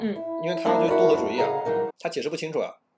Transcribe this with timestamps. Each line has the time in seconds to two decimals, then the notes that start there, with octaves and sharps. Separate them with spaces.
0.16 E4
0.65 F#3 G3 A#3 D4 E4 A#4
0.88 E4 F#4 A#4 D5
1.13 F2 F#4
1.38 C#3 G#4 D#5 F5 F#5 A#5
1.65 E3 F#3 G3 D#4 A#4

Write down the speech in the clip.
嗯因为他就是多核主义啊，他解释不清楚啊，